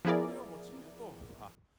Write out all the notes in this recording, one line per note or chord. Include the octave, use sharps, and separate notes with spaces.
F3 B3 E4 G#4 A#4 D5